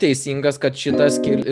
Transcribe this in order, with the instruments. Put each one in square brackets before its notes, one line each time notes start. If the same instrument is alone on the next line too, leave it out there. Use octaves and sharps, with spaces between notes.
[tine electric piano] B3 F#4 D#5 [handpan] D4 C5
[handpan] A3 A4